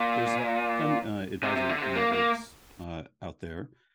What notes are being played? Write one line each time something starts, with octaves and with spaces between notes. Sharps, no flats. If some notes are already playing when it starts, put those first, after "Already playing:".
Already playing: A#2
C3
C3
D3
C3
A#3
A#3